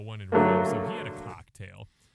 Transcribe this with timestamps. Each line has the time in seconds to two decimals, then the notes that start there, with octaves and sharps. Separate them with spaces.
0.32 D3 F#3 A3 A#3